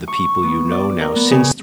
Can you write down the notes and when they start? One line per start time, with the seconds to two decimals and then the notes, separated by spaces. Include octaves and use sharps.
0.08 C#6
0.44 B3
0.71 D5
1.01 A#4
1.16 B3
1.31 C#3